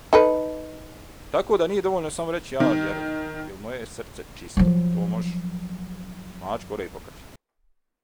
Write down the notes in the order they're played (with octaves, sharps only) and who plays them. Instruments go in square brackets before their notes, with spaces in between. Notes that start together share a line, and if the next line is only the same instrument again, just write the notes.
[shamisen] D#4 A4 B4
[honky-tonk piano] D#3
[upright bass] F3 F#3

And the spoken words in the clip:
Tako da nije dovoljno samo reći ja vjerujem. Ili moje srce čisto. To možeš mačko gore pokačiti.